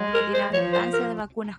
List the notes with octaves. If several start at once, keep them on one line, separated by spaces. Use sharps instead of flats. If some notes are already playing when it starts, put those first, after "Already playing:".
Already playing: G#3
A#4
C5
F3 C#5
C5
A#4